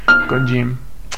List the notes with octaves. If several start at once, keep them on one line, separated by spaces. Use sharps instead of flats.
F6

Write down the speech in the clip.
con Jim.